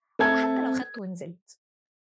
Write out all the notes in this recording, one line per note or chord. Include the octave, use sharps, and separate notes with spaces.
A3 C4 A4 G#6